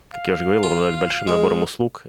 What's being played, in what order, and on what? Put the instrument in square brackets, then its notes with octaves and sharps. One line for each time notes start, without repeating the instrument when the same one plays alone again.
[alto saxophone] F5
[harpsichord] F4
G#3